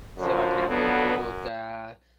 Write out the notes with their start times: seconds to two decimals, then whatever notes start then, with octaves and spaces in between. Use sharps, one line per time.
0.18 F#2 D3 F3
0.68 F2 D3 F#3 B3
1.18 F#2